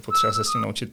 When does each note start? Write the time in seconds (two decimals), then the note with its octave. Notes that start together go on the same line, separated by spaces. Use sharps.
0.11 E6
0.35 E6
0.46 D#6